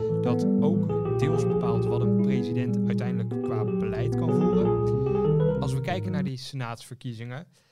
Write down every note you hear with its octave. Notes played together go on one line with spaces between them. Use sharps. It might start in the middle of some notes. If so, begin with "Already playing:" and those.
Already playing: A2 A4
E3
B3
G3
A2
E3
B1 G#4
A#2 G4
A#3 G4
G#4
F3 G4
G#4
B1
G#4
A#2 G4
A#2 G#4
G3
E4
B3
A#2
G3
A#2
F#3
A#2
B3 G4
A#2 G4
G#4
F#3 G4
A#1
A#2
B3
F#3 G#4
A#1 G#4
A4
A#2 G#4
C2
C3
C2 G4
G#4
D#3 A4
C2 B4
A#4
C3
G#1
G#2
F#3